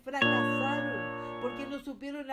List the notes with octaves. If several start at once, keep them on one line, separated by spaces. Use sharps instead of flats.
A#2 D4 C#5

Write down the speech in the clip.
fracasaron, porque no supieron